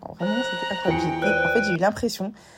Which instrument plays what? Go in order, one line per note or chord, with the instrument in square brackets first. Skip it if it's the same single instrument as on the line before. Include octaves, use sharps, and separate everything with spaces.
[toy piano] C5 [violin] A#5 F#6
[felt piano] E2 C#7 [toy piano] F4 [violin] G5
[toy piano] B4 C5 D5 [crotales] F#6 D7 D#7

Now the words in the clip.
vraiment, c'était incroyable. J'étais, en fait, j'ai eu l'impression